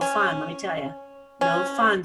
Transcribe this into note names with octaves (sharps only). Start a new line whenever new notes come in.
C#4
C#4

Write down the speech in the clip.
fun, let me tell you. No fun